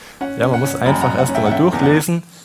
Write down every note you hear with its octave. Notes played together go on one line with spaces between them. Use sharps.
C#4 F#5
C#4
F#5
C#4
F#2 G5 B5
F#5 A#5
F#2
F#5
C#4
E5 G5
F#5
D3 E5 G5
E2
F#5